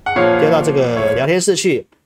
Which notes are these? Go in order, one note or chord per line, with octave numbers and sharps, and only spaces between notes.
F#5
A#2 F3 C#5 F5
C#5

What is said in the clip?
丢到这个聊天室去，